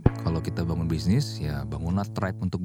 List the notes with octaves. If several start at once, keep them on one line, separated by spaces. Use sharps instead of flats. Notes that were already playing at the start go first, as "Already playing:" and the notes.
A2 C#4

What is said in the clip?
kalau kita bangun bisnis, ya bangunlah tribe untuk